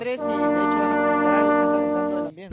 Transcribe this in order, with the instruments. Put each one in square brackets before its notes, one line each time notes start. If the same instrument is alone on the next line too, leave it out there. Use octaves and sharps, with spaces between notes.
[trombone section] F#2 A#3 D4